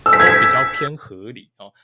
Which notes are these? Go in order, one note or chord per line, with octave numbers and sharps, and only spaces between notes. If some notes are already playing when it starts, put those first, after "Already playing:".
E6
B6
G#6
B6